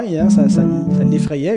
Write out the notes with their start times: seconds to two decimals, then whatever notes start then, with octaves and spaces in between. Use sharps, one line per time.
0.19 F#3 G#3
0.37 C#4
0.52 E3 A3
0.70 D4
0.86 D3 F#3
1.03 A3